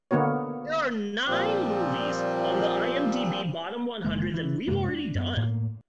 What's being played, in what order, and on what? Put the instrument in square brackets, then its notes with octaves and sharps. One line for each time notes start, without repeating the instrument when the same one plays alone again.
[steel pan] D3 A#3 B3 F#4 C#5
[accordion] A#2 F3 G3 C4
[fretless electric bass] F#1 G#3 A#3
E3
F#2 C3 G#3 A#3
D4
F#2 B3
A2 A#3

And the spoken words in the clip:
There are nine movies on the IMDb bottom 100 that we've already done.